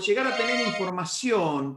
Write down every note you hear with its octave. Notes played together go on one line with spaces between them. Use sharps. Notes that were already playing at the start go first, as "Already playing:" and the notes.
D#5 F5 C6 C#7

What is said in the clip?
llegar a tener información,